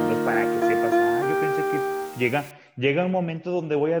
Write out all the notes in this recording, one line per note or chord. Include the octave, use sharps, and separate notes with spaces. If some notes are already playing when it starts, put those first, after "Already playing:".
Already playing: D#3 A#3 D#4 F4
F4
F4
F4
G4